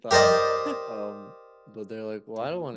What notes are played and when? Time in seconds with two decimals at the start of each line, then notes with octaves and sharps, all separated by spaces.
0.11 G4 A#4 C5 D5 D#5